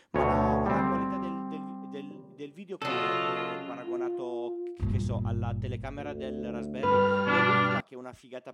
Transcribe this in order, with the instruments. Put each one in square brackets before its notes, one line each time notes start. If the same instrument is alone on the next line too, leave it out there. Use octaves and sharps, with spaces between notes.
[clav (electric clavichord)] D2 B2 C#5
G3 C4
[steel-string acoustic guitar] C#3 F#3 [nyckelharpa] F4 D#5 [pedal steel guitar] A4
[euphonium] F4
[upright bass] G1 A#2
[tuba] D2
[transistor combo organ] G2 F6 [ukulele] B4
[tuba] B2 [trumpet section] D4